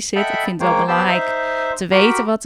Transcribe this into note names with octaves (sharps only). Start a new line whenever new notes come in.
A4 D#5 E5 F#5 G5 B5
G#3 A#3 C5 C#5 G5
B3 G4 C5 A5 E6
D#4 C5 E5
F#4 G4 A#4 G5 B5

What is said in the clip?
zit. Ik vind het wel belangrijk te weten wat